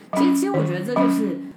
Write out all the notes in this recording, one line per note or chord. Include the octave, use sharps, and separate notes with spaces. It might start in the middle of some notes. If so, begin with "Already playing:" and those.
F#3 C#4
D#3
F#3 C#4